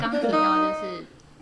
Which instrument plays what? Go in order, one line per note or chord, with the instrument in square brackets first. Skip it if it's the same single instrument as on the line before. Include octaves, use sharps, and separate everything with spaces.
[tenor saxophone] D4
A#3
D#4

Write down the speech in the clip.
刚提到就是。